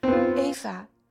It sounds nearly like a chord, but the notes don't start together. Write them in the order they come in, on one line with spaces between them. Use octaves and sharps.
C4 B3 F4